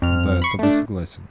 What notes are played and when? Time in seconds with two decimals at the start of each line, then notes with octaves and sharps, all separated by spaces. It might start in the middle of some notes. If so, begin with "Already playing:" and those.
0.02 F2 F6
0.42 B5 C#6 C7
0.59 A3 D4